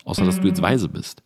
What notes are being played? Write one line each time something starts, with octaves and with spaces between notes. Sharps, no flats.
F#3 G3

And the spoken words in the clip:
außer dass du jetzt weise bist?